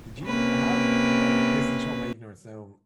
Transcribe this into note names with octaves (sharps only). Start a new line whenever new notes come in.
C3 A#3 C#4 B4